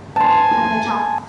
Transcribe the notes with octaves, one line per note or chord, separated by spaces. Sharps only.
G#5 A5 C6